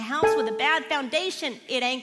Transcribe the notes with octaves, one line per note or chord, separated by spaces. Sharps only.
A4 G#5